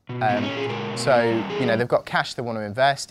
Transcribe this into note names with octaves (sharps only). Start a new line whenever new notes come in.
B2
A#2 B3
D#4
C#4
A#2
G#4
G#3 A#4
B2
A#3
G3
E3 G#4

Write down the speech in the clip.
Um, so you know they've got cash they want to invest.